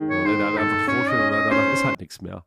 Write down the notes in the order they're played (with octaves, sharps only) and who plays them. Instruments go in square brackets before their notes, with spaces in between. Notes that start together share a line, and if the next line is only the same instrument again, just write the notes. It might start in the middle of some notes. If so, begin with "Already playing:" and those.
Already playing: [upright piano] D#3 G#3
[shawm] C#5
[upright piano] G#2 [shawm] C5
[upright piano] G#2 [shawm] A4
[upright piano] C#4 [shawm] C#5
[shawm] D#5
[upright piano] C#4
[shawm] D#5
[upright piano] C#4 [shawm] C5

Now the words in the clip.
So, ne, der hat einfach die Vorstellung, ja, danach ist halt nichts mehr.